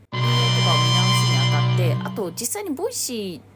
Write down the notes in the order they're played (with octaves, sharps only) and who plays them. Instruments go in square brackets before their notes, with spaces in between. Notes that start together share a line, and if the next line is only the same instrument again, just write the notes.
[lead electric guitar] B1 [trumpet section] D5 B5 C6